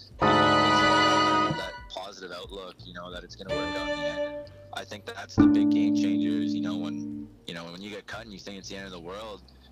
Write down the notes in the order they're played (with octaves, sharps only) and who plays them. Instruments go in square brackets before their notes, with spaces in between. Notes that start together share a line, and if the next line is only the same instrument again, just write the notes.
[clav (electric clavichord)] D2 G#2 A4 [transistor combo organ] D#4 [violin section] D5 B5 F#6
[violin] D4 D5
[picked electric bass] A2 D4